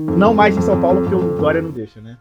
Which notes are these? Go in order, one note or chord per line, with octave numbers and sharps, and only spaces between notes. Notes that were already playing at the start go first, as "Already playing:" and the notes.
Already playing: D#3
F2
F2
F2
F2
F2
F2
F2
F2
F2